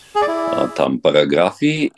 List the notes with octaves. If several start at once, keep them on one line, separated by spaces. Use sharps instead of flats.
G#4
D5
E4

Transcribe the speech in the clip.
а, там параграфи.